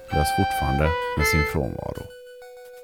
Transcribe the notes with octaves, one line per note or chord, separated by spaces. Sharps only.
G5
B4
A4 C7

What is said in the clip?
lös fortfarande med sin frånvaro.